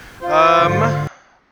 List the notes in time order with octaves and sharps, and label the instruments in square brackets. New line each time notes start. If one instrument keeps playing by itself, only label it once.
[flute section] F4 [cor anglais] C5
[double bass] G#2 D3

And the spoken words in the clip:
Um,